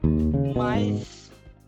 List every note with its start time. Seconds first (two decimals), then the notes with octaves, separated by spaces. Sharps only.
0.04 D#2
0.34 C#3
0.56 B2
0.74 G#2